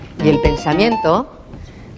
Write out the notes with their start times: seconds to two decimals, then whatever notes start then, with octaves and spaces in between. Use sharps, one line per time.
0.20 G#2
0.33 A#4
0.45 A#4
0.58 F5
0.72 D#3
0.91 A5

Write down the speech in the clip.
y el pensamiento,